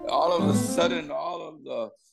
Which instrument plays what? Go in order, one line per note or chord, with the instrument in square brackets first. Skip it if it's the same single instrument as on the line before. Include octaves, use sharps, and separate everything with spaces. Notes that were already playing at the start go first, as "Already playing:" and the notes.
Already playing: [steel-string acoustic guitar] D#4 F4
A2 E3 G3 A3 B3
A3 B3
A#3 C4
B3 C#4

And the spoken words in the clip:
All of a sudden, all of the